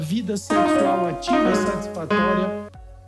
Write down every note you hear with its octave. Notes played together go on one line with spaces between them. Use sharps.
D#4
F4
D#4
C#4
F4
F4
D#4
F#3
G#3
G#3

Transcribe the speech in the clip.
vida sexual ativa e satisfatória